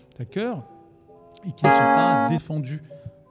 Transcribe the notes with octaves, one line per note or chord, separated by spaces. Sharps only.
A#3 C#4 G#4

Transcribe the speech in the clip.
à cœur et qui ne sont pas défendues